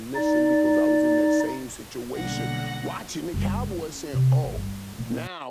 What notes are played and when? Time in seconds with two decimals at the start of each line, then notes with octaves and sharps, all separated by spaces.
0.16 D#4 D5
2.16 B1 D3 G3 A#3 D4 F#5 A#6
3.34 F#1 G3
3.77 C#4
4.13 C3
4.43 A1
4.57 G2
4.98 A#2 A#3